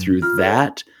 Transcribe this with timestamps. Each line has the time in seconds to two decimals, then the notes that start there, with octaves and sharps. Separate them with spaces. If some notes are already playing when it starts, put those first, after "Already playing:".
0.22 F4 F6
0.38 A4 C#5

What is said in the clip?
through that